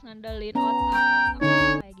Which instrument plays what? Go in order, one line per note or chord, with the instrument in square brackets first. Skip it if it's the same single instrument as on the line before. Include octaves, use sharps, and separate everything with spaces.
[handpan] B3 C#4 [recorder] A#5
[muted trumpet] G5
[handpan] D3 C#4 D#4 [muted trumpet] C#5